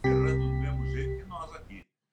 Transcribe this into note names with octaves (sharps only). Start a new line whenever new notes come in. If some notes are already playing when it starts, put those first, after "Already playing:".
C2 C3 G4 B6